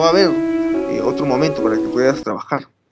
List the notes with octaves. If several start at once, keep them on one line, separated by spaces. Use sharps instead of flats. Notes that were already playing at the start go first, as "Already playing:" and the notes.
Already playing: D#4 E4
C#4 F#4
F#4
G#4
B3 E4
D#4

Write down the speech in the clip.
va a haber eh, otro momento para que puedas trabajar.